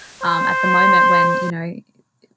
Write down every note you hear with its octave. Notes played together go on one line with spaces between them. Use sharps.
C5